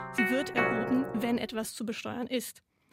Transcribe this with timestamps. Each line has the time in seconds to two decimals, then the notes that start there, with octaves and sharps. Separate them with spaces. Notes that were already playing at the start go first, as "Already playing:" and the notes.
Already playing: C3 F#3 C4
0.18 F#4
0.57 C2 A#2 F#3 C#4 F#4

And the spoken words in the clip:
Sie wird erhoben, wenn etwas zu besteuern ist.